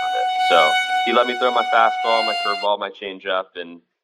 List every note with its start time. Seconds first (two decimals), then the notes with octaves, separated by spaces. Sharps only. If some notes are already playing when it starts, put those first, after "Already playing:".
Already playing: F#5
0.37 F#5
0.92 F#5
2.04 F5